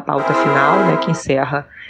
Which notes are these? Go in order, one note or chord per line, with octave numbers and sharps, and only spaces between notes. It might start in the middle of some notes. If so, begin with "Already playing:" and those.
C4 E4 G#4 A#4 C5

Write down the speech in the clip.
pauta final, né, que encerra